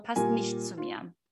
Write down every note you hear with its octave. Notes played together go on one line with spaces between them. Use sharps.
A#2 G3 F4 A#4 G#5
F4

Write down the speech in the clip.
passt nicht zu mir.